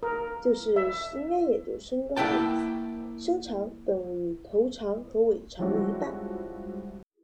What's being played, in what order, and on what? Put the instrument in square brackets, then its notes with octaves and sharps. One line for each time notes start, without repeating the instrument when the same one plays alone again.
[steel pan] A#4
E5
[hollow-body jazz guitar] A#3 E4 F#5 G5 A5
[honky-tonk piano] F3 G3 G#3 C#4 E4 F#4